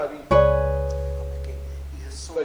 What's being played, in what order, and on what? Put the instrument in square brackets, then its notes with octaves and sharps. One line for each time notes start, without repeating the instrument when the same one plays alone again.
[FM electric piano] C#2 [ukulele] G#4 B4 C#5 [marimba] D5 G#5